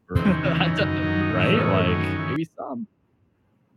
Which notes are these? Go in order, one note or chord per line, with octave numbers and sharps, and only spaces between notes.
E2 C3 D#3 C4
C#4
E2 C#3 E3 D#4
F#2 D#3
F#2 D#3
A2 E3 D#4
A2 E3 C#4
D#4
F#2 D#3 C#4
E3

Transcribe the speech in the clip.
Or, mm, right? sure, Like, maybe some.